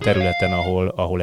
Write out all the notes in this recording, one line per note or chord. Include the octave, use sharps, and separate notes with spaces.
G#4
A4
C#5
F5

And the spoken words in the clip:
területen, ahol, ahol